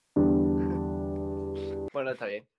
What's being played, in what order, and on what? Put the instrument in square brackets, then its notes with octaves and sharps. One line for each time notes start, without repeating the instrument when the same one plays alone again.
[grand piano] E2 D3 G3 D4